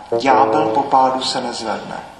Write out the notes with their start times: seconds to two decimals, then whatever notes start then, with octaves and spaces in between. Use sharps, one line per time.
0.12 A#2
0.30 A2